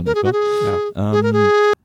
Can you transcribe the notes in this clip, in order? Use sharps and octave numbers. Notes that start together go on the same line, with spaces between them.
A#4
G#4
F#4
G#4
G#4
A#4
G#4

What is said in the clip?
in etwa. Ja. Ähm,